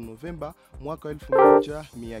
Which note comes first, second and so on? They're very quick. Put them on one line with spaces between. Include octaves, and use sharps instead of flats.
C5 A4 G4 A#4 D4